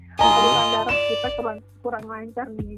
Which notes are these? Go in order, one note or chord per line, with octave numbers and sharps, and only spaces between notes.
F4 D#5 G#5 A#5
D5 E7